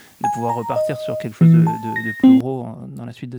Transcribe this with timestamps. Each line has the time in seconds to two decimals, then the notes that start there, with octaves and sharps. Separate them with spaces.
0.24 G#5
0.49 A#5
0.76 D#5
1.41 E3
1.67 A5
1.96 A#6
2.24 C4